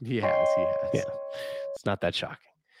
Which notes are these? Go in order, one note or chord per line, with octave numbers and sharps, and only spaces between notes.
C#5 D#5 G5 C6